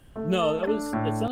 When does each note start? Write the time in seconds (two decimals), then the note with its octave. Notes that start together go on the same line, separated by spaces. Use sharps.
0.16 A3
0.41 A4
0.67 D4
0.93 A2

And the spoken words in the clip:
no, that was it's not